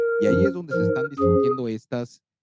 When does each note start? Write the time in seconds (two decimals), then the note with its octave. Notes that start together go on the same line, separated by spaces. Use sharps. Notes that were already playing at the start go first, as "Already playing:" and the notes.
Already playing: A#4
0.27 F#2 F3
0.72 G#2 F3 A#4
1.19 F#2 F3 G#4